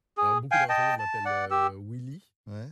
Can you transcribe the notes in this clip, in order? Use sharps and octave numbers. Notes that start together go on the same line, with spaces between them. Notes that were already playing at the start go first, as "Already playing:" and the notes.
G#4
F5 G5 G#5
D#5 G5 A5
A5
D5 F#5
G4 E6